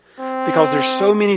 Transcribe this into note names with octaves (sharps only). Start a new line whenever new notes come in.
C4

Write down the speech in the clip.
Because there's so many